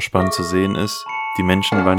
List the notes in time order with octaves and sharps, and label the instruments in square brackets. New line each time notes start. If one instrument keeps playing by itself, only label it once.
[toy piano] G#4 A4 E5 [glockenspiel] C#6 F6
[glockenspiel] F#7
A5 B5 C#7
[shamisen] C#4 D5 [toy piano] F#5